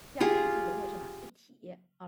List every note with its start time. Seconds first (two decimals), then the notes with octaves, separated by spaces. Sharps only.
0.20 F4 G4 G#4